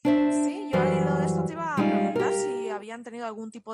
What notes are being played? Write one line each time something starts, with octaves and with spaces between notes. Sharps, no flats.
D4 C5 E5
F#2 E3 F#3 G3 A#4 C5
G3 G#3 C#4 D#4 F4
G4 A#4